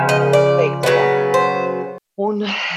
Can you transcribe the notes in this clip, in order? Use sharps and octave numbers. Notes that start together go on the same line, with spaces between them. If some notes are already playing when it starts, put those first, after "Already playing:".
Already playing: C#3 F3
D#5
D5
C#3 F#3 B3
C5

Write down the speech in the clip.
teiktajam un